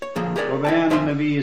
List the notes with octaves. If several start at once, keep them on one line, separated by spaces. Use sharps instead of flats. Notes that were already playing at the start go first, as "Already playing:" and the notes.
C#5
D3 F3 A#3 G#4
G4 G#4 A#4 D5
E4 G5 A5
F2 C5 E5 G#5 C6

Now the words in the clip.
وبيان النبي